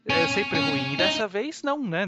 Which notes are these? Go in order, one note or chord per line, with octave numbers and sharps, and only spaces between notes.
C#4
C#4
D#4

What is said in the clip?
é sempre ruim. E dessa vez, não, né?